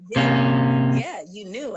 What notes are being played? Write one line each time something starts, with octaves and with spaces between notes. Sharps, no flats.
C3 A#3 C#4